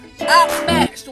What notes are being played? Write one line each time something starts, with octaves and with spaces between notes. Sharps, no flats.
E4 D5 E5
F2 F3 B3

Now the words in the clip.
outmatched,